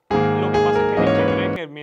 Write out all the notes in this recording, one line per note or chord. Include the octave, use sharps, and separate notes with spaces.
G#2 D#3 A#3 G#4
G#4
A#4
G#2 E3 A#3 C#4 D#5
C#5
B4
C#5